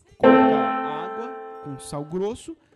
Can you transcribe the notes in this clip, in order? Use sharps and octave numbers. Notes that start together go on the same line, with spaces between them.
A3 C4